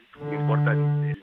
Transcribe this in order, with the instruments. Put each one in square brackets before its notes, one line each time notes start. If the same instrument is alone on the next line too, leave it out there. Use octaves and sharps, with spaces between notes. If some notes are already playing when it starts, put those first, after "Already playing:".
[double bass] D3